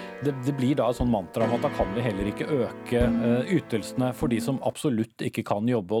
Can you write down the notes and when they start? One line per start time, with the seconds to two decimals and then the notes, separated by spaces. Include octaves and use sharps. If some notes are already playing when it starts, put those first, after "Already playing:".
Already playing: F#3 A#3 D4 G4 B4
1.00 D#4
1.40 A2 F#3 B3
1.81 D4
2.20 A3
3.01 E3 A3 A#3 C4
4.21 A#3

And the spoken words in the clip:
Det, det, blir da et sånn mantra om at da kan vi heller ikke øke uh, ytelsene for de som absolutt ikke kan jobbe.